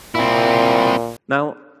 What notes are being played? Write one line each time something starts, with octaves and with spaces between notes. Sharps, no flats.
A#2 C4 E4